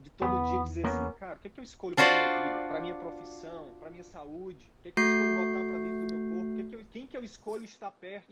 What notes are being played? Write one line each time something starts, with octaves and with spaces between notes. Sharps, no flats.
E2 B3
A#3 B3 C#4
D4 F4 F#4 C5 D5
A3 F#4 G6 C7